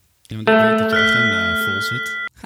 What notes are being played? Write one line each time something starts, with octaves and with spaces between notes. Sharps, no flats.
A3
F6 F#6 B6